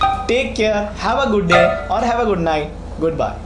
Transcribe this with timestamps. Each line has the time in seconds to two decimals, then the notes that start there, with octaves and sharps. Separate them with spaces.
0.01 G5 D#6
1.52 D5 E5 F#5 D#6 F6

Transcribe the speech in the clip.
Take care have a good day और have a good night good bye